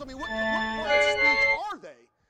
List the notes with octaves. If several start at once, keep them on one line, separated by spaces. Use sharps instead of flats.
A3 A6
G#4 D5 F#6 C7
A4 C#5 C7